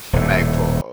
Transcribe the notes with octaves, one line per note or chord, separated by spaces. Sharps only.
D#1 A2